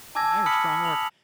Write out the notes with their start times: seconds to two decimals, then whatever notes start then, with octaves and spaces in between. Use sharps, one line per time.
0.15 G#5 A5 D6 E6 G#6 A#6
0.46 B5 D#6 F6 B6 C#7 F#7
0.84 F7 F#7